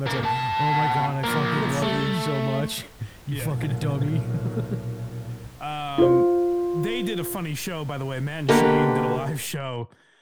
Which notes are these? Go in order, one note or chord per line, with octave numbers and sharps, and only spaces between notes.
C#3 A#3
B2 A5
F3 A#3
A3
B1 A#2
F4 C5
B2 D3 A#3 G4 A#4 B4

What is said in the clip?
that's like, "Oh my god, I fucking up, love you so much, you Yeah. fucking dummy." Um, they did a funny show, by the way. Matt and Shane did a live show.